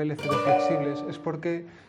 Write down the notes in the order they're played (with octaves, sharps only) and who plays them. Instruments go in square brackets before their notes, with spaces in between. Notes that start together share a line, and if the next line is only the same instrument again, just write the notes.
[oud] A#4 B4 D5
D4 A#4 B4
[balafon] C#5 F5 F#5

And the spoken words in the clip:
LCD flexibles es porque